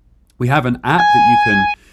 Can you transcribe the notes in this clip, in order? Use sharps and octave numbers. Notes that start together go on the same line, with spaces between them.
G#5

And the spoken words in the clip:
We have an app that you can